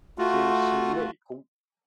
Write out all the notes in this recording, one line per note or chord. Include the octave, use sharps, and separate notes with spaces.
A3 F4 F#4